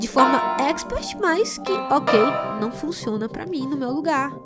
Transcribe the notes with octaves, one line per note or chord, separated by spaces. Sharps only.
E4 F4 A#4 F#5
C4
C4 E4 D5 D#5 F5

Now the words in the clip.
de forma expert, mas que, ok, não funciona para mim no meu lugar.